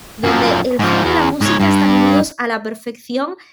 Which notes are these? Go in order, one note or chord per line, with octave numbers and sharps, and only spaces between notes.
F#2 F3
G#2 F3
E2
G#2 C#5
G2